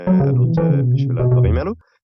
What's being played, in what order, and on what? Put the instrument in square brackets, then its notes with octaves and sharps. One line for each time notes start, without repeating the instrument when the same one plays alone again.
[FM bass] F#3
C#3
B2
E3
E3
C#3
B2
C#3
B2
B2
B2
E2